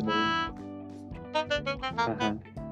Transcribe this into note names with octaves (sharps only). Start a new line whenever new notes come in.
E4
D#4
D4
C#4
C4
A#3
B3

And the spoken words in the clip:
muy... Ajá.